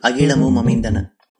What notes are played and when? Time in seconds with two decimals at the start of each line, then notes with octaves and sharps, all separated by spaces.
0.20 D#3
0.35 D#3 G3 G#3
0.47 F#2 G#3
0.65 C3 E3 F#3 G#3
0.77 E1
0.89 E2 G2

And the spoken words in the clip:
அகிலமும் அமைந்தன.